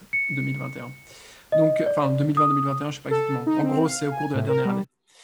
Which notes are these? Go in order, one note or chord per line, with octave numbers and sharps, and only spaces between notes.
C#7
D#5
D5
D#6
A4
D#4
C4
F5
G#5
A2
A#4
G3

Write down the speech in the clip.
2021. Donc, enfin, 2020-2021, je ne sais pas exactement. En gros, c'est au cours de la dernière année.